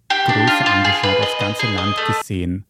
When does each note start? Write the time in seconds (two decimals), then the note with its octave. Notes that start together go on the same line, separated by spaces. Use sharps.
0.10 G4
0.29 D4
0.47 F4
0.66 F4
0.84 G#4
1.03 B4
1.22 D#5
1.40 D#5
1.59 G#4
1.78 D#5
1.97 A3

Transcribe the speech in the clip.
größer angeschaut, aufs ganze Land gesehen.